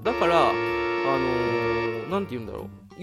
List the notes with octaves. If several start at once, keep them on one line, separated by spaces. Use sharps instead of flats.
F4 A4 A#4 C#5 D6 E6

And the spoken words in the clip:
だから、あのー、なんて言うんだろう。